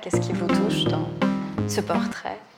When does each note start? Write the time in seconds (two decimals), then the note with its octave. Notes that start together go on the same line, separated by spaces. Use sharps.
0.13 A#2 F3
0.32 G3
0.49 F3 C4
0.53 G3
0.68 D#3
0.86 A#2 F3
1.22 G3 C4
1.58 G#2 G#3
1.94 G3 A#3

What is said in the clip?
Qu'est-ce qui vous touche dans ce portrait?